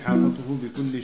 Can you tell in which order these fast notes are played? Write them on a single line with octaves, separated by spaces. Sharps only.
F#3 B3 E4